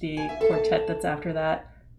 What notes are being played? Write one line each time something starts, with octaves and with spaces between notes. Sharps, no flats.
G#5
E5
A4
A5